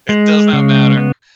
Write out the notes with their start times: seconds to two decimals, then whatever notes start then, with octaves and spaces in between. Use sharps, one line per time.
0.09 G#3
0.53 C#3
0.97 B3